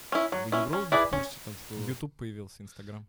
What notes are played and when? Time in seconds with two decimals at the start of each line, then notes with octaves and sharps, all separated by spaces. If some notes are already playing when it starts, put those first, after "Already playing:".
0.12 C#4 E4
0.32 F#3
0.52 C#4 E4
0.73 C#4
0.92 E4 G#4 B4 D5
1.13 C#4